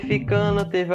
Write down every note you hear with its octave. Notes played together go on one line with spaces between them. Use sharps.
C4
C#3
A#3
A2
E3